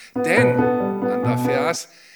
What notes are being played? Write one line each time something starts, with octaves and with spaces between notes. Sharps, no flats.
B3
B2 B4
B3 A4
G3
B3
B2
B3